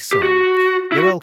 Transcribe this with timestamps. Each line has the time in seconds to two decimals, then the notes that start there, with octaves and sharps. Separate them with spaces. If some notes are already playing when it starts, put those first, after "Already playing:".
0.13 G4
0.23 F#4
0.92 E4
0.98 F#4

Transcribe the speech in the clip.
song. Yoel